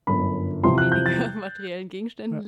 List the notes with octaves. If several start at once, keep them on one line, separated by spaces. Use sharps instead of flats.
G1 F#2 D3 B5
E2 C3 F3 C6
F#6
G6
A6